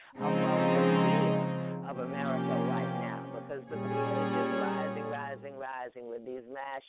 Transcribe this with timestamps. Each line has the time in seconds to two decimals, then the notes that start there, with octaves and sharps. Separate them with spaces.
0.18 C#3 F3 G#3 C4 D#4
1.94 C3 F3 A#3 C#4 G4
3.71 A#2 G3 C#4 G#4 C#5